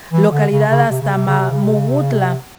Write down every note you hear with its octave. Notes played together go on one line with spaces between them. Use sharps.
E3
D3
C#3
C#3
C3
C#3
C3
C#3
C3
C#3
C3
C#3
C3
C#3
C3